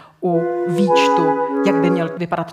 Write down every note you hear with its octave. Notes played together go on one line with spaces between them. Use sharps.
F4 B4
C#4 G#4 B4 G#5 B5
C#4 G#4 B4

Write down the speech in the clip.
u výčtu jak by měl vypadat